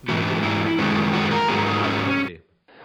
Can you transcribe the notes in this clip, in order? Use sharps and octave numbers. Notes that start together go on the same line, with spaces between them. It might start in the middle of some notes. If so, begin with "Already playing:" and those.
G#2 E3 B3 F#4
E4
F#2 D#3 G#3 B3 C#4
F#4
A#4
G#2 F#3 B3 G#4
D#4
C#4